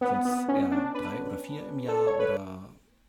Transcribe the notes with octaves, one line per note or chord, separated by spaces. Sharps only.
B3
B3
C#4
D4
B4
A4
C#5
B4